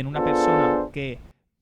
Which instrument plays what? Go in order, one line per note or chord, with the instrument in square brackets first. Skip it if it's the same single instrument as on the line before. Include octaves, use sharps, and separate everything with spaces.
[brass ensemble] B3 D4 F4 G#4 A4 C5